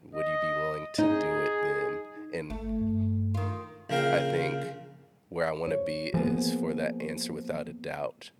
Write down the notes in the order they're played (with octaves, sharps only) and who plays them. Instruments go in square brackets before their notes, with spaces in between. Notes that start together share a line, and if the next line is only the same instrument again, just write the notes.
[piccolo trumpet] D#5
[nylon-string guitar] D#4 [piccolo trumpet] G#4
[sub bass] G#1 [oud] A3
[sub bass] G2
[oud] D#3 F4
[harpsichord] A#1 C#3 A#4 F5 G5
[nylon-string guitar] C#5
[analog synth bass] F3 [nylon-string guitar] A#3 B3 G#4